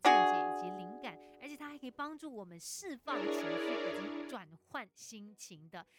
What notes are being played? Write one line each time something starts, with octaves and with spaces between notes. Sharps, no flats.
D4 F#4 G#4
D4 E4 G#4 A#4 C#5 D5